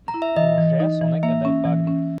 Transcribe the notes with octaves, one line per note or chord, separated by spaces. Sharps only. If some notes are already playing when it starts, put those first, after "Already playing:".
A#5
E4
E5
E3 D#5
E3
D#4
E3
A#3 E5
C#4
E3
C#4